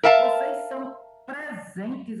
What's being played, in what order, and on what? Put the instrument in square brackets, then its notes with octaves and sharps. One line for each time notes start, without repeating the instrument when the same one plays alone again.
[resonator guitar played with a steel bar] A#4 E5 F5 A5